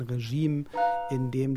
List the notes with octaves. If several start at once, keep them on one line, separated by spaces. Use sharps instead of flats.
D#4 B4 F5 A#5 F#6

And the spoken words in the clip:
Regime, in dem